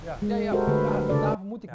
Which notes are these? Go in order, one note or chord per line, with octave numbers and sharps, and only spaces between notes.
G#3
F#4 G4 A4 A#4 C5 E5
D3 A3 G#4 B4
C#3 D4 A4 D5